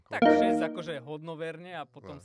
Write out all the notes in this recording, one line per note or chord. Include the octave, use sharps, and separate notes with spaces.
A#3 D#4